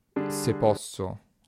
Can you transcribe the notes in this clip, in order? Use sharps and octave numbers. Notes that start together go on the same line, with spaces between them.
D3 G3 D4 G#4